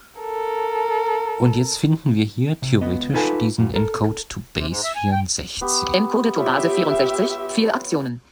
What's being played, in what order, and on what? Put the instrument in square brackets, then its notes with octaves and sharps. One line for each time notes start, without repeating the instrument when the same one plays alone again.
[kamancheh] A4 A#4
[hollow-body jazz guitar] C3
C#2 B3 D#5
D#4 F4 A4 B4 F#5 G#5
F#2 A#2
A4 A#4
[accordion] C3
G#2
E5
G#5
G5
[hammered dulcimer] B3 G4
[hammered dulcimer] F4 C#5 [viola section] G4 E5